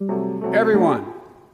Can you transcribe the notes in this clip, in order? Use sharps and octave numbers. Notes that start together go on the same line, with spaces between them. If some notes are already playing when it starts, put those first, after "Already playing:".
Already playing: G3
C3 F#3 A3
C3 F#3 A3
F#3 A3 A#3 D4 F#4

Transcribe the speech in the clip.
Everyone